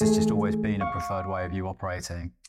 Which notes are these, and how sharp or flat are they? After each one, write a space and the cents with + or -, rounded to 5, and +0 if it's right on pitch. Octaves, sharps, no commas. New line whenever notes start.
E3 -40 A3 -25 G#4 +0
F5 +15 C#6 +0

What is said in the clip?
this just always been a preferred way of you operating?